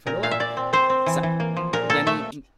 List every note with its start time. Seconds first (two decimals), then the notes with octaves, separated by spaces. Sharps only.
0.06 A#2 A#4
0.23 A#2 F5
0.31 E5
0.40 A#2 D5
0.57 C4
0.73 C4 C5
0.90 C4
1.06 E3
1.23 E3
1.40 A#3
1.57 F3
1.73 A#2 A#4
1.90 A#3 A4
2.07 A3 E5